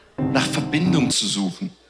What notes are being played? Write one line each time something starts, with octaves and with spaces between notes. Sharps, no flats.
C2 C3 D#3 C4
C2 C3 D#3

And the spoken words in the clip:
nach Verbindung zu suchen.